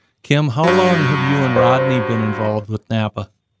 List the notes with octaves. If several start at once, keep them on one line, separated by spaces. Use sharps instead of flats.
G2 F#3
C5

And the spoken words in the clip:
Kim, how long have you and Rodney been involved with Napa?